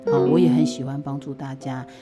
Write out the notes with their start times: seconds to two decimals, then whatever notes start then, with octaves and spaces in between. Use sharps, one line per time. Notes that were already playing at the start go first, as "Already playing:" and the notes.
0.07 A#4
0.17 F#4
0.26 B3